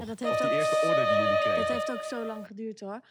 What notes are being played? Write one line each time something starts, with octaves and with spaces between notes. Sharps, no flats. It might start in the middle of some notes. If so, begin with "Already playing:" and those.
D5 D#5